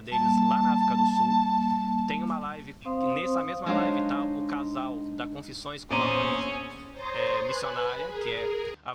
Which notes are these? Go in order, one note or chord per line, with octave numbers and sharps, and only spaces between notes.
G3 A#3 A5
C4 C5 F5 C6 D#6
G#3 D4 D#4 C5 C#5 F5
A#1 E2 C#4 C5 D5 A#5 D#6 D#7
C5 C#5 A#5 C6 D#6 A6
B4 G#5 B5 F#6
G#4 A#4